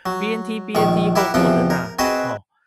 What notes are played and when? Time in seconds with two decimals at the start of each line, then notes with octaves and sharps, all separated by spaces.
0.06 F#3
0.75 A#1 D#3 C#6
1.16 E4 G4 A#4 E5 F#5
1.34 E2 C3 F3 C4 F#5 G5
1.70 A#4
1.99 C4 F#4 G#4 B4 C5 D#5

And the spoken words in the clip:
BNT BNT 后莫德纳哦，